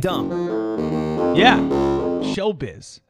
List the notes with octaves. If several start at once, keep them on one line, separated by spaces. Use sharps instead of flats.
F#1
F3
A2
D#2
D#2
F2
D#1
C#2
F2
G#1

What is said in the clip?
dumb. Yeah, showbiz.